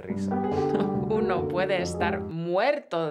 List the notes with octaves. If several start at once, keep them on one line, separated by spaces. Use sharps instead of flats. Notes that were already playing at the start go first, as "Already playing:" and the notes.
G2
B3 G4
G#4
D3 G4
G3 G#4
G4
D2
A#3 F#4
D3
F#3
F2
G#4
G#2 G4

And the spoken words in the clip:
risa. Uno puede estar muerto